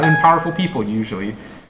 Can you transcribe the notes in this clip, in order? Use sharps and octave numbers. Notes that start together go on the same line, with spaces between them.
G#5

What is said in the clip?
and powerful people usually.